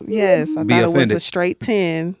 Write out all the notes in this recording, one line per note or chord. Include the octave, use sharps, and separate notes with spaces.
A4
G4
C#5
B3
D#4